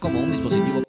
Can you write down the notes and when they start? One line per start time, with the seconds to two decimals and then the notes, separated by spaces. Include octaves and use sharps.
0.05 C3 E4
0.28 A3
0.50 C3 G3 G4